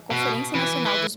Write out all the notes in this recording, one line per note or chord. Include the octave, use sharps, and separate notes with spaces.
B2
E3
E3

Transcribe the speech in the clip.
Conferência Nacional dos